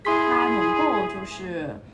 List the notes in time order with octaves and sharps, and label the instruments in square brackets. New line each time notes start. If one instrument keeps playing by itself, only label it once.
[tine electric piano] E4 C6 B6 [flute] G#4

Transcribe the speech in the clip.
它能够就是